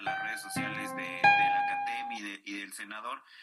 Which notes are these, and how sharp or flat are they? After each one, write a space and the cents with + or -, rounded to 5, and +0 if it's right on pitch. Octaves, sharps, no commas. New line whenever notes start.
G5 -25
C4 +10
G#5 -40